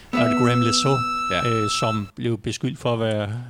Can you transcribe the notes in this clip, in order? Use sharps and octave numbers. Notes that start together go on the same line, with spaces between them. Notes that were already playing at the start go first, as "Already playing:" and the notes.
B3 B4 E5 E6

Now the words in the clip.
var det Graham Lesso, ja. øh, som blev beskyldt for at være...